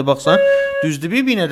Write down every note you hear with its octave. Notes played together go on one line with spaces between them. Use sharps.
C#5